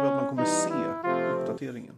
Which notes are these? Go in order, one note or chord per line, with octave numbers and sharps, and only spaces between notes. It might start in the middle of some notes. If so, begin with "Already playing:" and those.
Already playing: C#4
E3 G3 B3 D#4
E4
C3 F3 A3 C4 F4